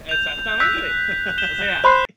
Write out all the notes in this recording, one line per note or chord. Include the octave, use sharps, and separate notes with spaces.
G6 F7
E6 F#6 B6
G6 E7 G7
C5 B5 C6 F#6 C7